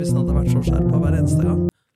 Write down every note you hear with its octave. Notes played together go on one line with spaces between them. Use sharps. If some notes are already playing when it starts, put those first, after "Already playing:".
Already playing: F3
B2
C2
B2
C2 E3
F3
B2
E3
F2 D#3
D3
C3
D#3
F2 F3